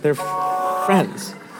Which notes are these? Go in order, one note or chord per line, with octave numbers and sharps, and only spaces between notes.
C#5 F#5 A#5
D4 C5 C#5
D4 F#4
A3 B4 C5 B5
G#4 D5 F#5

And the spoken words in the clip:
They're friends.